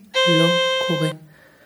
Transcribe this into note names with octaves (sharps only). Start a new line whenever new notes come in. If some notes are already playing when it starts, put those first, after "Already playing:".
C5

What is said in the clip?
לא קורה.